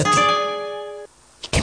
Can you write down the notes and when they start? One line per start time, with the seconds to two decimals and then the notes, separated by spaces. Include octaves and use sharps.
0.05 G#4
0.17 D5
0.28 G#5